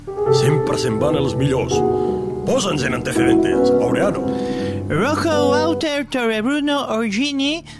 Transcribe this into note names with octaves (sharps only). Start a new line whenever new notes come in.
G4
G#4
C3 G4 A4
D#3
E2
C3
D#2 F#4 G#4
G3
G3
D#2
C#2 E4 F#4
C#2 B3 C#4
G3 C4
C#2
G2
G2
G3 B3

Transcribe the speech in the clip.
Sempre se'n van els millors. Posa'ns en antecedentes, Laureano. Rocco Walter Torrebruno Orgini